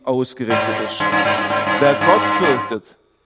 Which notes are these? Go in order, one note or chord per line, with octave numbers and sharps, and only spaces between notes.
G#2
G2
G2
G#2
G2
G#2
G2
G#2
G2
G2